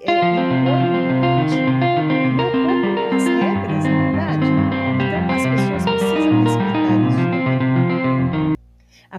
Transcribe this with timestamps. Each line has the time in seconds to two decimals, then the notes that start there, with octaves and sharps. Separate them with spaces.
0.08 F4
0.22 F3
0.37 C4
0.51 C3
0.66 F4
0.80 F3
0.94 C4
1.10 C3
1.23 F4
1.37 D#3
1.52 C4
1.67 C3
1.82 F4
1.97 D#3
2.10 C4
2.24 C3
2.39 A#4
2.54 C4
2.68 F4
2.83 G3
2.97 A#4
3.12 C4
3.26 F4
3.41 G3
3.55 G2
3.69 D#3
3.85 C4
3.99 G2
4.14 G2
4.28 D#3
4.42 C4
4.57 G2
4.72 C4
4.86 C3
5.00 G3
5.15 F2
5.29 C4
5.44 C3
5.58 G3
5.73 F2
5.87 A#4
6.01 G3
6.16 D#4
6.31 A#2
6.46 A#4
6.60 G3
6.74 D#4
6.88 A#2
7.03 C3
7.18 F3
7.33 C4
7.46 C3
7.60 C3
7.76 F3
7.90 C4
8.04 C3
8.18 F2
8.33 D#3